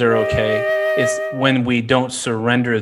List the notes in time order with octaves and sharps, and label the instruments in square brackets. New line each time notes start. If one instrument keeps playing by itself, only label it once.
[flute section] G4 D#5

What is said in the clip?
are okay. It's when we don't surrender